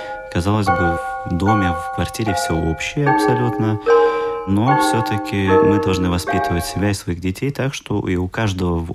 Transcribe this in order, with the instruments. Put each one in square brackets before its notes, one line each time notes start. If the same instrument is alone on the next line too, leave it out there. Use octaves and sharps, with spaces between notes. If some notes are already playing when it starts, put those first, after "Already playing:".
Already playing: [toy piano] C5 D#5 G#5
C5 G5 C#6
C5 G5 C#6
C5 F5 G#5
D#4 G#4 C#5 G5
A#4 C#5 G#5 C6
D#4 G4 C5 G5 C#6
D#4 G4 A#4 D#5
G4 C#5 F5 G#5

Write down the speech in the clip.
Казалось бы, в доме, в квартире все общее абсолютно, но все-таки мы должны воспитывать себя и своих детей так, что и у каждого в